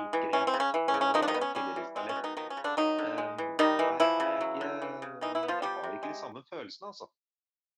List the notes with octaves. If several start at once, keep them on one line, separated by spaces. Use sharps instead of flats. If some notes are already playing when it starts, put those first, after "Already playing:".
Already playing: G#3
E3
E3 C#4
C4
C#3
C#4
E3
C#4
C#3
C#4
D#3 F3 D#4
D4
D#3 D#4
B3
C#4
G3 C#4
E3
G#3 C4
C#4
B2
D#3 D#4
D#3 F3 D#4
C#4
C#3
D3 D4
D#3 F#3 D#4
D3
G#3
E3
D#3 G3 D#4
E3
E3 F3 E4
C#3
F#3
D3
E3
C#3
D#3 E3 D#4
E3 E4
B3
F3 F4
F3 G3 G4
C3
G#3